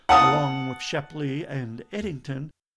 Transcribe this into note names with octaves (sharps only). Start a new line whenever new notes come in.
F#5 A5 D#6